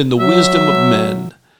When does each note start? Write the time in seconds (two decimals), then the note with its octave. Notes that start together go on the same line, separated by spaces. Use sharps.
0.20 F#3 E5